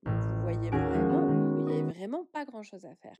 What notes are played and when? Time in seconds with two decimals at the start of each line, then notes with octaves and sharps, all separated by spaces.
0.06 A1 A2
0.72 D#2 C#4 F#4 G#4 G#5 D7
0.90 F3 G#3 F#4
1.09 B3
1.28 D#3 G#3
1.67 B4 D#5